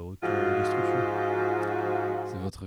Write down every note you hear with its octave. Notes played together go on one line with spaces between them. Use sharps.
G#2 F3 F4 F#4